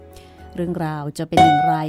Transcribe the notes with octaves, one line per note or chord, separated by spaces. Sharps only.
F#5